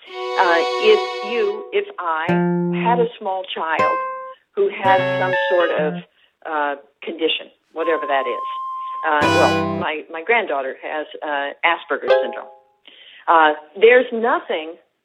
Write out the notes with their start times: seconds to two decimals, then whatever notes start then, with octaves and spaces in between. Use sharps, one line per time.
0.12 F#4 B4
2.29 F3
3.79 C5
4.84 B2 D4 C#5
4.98 C3 F#3 A4
5.33 A5
5.60 G#4
5.78 F3
7.83 C6
9.21 G2 E3 G3 E4 B4
12.08 G4 G#4 C5 E5 G#5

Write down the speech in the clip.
uh, if you, if I had a small child who had some sort of uh, condition, whatever that is, uh, well, my my granddaughter has uh, Asperger's syndrome. Uh, there's nothing